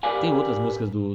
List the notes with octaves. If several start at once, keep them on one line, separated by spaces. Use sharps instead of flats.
G4 A#4 B4 D5 F5 G#5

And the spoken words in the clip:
Tem outras músicas do,